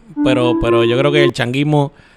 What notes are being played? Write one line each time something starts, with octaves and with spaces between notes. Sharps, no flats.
D4
E4
F4
F4